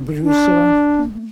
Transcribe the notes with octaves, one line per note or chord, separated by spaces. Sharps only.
D4